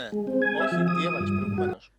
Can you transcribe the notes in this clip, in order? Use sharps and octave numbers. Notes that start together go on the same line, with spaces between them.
G#3
C4
G#5
E5
F3
D#6
G2
G#2
F#4